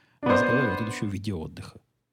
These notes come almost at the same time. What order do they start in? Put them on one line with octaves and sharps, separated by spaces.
D4 B3 C5